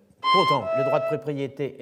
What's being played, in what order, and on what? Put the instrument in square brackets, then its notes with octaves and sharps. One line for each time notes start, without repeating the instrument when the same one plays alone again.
[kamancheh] C6
E5